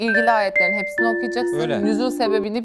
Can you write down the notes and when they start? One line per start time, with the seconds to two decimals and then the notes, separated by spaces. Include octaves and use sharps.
0.08 G6
0.14 D5 A6
0.56 D5 C7
0.98 F4 A6
1.41 F4
1.83 D4
2.25 G4